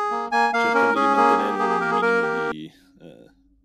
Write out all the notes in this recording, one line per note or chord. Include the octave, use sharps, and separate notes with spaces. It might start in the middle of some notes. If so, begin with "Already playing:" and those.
Already playing: G#4
A#3
A#3 G#5
A#3 F5
C#4 A#4
C#4 G#4
A#3 G#4
G4
A#3 G#4
G#4
A#3 A#4
G#4
A#3 A#4
G4